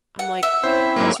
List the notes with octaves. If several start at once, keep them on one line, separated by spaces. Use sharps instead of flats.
F#5
E5
C4 C#4 E4 C5
G#2 F#3 A#3